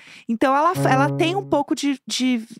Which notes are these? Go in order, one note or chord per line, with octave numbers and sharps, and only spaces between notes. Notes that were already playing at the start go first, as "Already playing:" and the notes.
C#3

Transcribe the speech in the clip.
Então, ela, ela tem um pouco de, de,